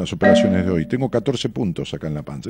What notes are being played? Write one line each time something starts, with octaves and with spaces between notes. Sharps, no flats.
G3 A#3 D5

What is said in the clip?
las operaciones de hoy. Tengo 14 puntos acá en la panza.